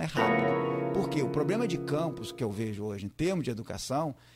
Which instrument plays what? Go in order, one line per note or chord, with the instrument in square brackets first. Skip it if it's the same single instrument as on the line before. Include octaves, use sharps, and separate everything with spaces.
[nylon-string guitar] C#3 F3 A3 [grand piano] B3 E4 [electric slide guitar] A#4 C#5